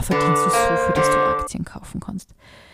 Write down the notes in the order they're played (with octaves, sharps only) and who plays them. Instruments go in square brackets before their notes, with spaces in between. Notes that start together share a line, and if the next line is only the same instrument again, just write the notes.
[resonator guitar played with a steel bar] D3 [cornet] B4
[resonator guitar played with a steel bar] A#3 [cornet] C5
[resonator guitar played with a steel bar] D3 [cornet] C5